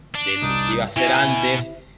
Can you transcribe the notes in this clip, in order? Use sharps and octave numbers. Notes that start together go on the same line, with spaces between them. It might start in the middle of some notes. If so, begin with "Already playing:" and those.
D4
C2 D#4
B2 E4 G#5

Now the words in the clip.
del que iba a ser antes